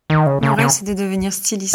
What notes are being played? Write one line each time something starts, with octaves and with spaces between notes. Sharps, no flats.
D#3
C#3
C#3
C#3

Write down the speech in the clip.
Mon rêve, c'est de devenir styliste.